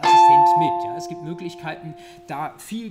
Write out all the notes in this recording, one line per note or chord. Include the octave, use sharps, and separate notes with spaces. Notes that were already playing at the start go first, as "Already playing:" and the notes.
F4 A5